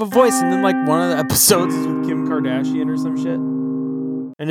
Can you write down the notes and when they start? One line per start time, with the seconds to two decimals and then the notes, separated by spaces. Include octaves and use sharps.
0.12 C4 G4
1.51 C3 D#3